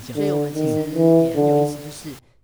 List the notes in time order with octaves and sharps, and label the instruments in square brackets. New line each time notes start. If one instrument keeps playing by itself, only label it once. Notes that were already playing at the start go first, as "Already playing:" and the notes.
[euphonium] D3
D#3
E3
D3